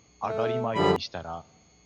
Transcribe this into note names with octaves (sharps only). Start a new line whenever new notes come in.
A3
F#2 D3 F3 G3 B5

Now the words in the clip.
上がり眉にしたら、